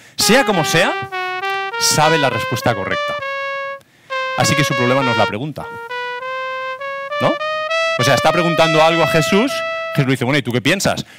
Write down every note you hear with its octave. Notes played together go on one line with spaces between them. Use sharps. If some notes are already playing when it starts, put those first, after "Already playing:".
G#4
G4
F#4
G4
A#4
B4
C5
C#5
D5
C#5
C5
C#5
C#5
A#4
A#4
B4
C5
C#5
D5
D#5
E5
D5
D#5
E5
E5
E5